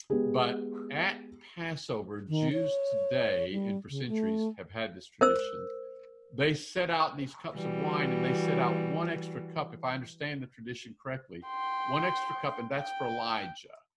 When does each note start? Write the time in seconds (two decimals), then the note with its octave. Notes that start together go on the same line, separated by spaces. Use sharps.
0.10 G#3 B3 G4 G#4
2.29 D#3
2.53 C#5
3.52 G3
3.90 C#3
4.08 A3
5.21 A#4 C5 E6
7.53 E3 G3 F#4
11.46 G5 C6
12.77 G5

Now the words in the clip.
but at Passover, Jews today and for centuries have had this tradition. They set out these cups of wine and they set out one extra cup, if I understand the tradition correctly, one extra cup, and that's for Elijah